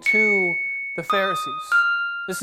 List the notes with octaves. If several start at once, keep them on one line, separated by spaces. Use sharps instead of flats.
C#7
D#6
F6